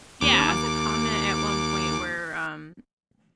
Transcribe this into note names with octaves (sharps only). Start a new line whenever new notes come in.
D#2 D6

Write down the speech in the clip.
yeah there was a comment at one point where um